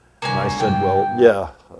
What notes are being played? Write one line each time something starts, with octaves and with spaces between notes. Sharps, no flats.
C2 D3 A#3 C#4 G#5
G2 G5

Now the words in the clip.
And I said, Well, yeah, uh,